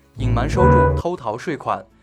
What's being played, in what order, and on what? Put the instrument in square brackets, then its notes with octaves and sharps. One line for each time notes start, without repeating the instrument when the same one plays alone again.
[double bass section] A1
[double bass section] D#2 C#3 [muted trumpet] B4